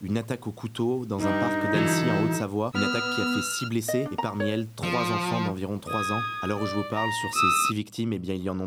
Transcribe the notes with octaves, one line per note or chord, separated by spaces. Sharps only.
G2 G3 D4 D#4
E3 F#3 E4 A4
B3 E6 F6
D#5
D4
A#5
C#5
F3
D#6 G#6
D5
A#5
D#6 E6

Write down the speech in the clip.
Une attaque au couteau dans un parc d'Annecy en Haute-Savoie. Une attaque qui a fait six blessés et parmi elles trois enfants d'environ 3 ans. L'heure où je vous parle, sur ces six victimes, eh bien il y en a